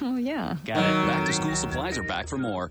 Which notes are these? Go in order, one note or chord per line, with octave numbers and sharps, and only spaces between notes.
D#3 F#3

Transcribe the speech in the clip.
Oh, yeah. Got it. Back to school supplies are back for more.